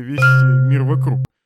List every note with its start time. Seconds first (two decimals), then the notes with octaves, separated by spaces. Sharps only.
0.18 C3 F6